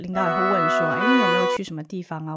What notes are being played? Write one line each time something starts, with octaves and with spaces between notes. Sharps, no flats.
B3 F#4 E5
B4